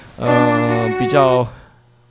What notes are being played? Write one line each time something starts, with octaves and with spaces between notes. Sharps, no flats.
D4
F#4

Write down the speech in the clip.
呃比较